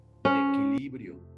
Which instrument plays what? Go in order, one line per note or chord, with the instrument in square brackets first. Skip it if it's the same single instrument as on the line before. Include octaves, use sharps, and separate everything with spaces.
[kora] C#4